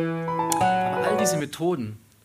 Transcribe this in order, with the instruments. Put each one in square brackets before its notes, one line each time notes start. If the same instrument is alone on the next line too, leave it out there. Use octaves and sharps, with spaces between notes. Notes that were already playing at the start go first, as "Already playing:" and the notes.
Already playing: [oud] E3
[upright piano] B5
A5
G#5
[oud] F#3 [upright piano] F#5
[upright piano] B4
C#5
D5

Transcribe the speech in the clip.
Aber all diese Methoden